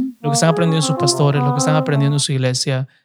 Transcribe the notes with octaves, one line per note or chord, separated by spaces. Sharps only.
A#3
G#4
C#4
C4
F4
C3
B3
C4
A3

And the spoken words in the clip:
lo que están aprendiendo sus pastores, lo que están aprendiendo en su iglesia,